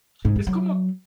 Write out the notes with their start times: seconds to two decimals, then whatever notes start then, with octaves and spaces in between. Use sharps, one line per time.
0.25 G#2
0.36 G2
0.47 F#3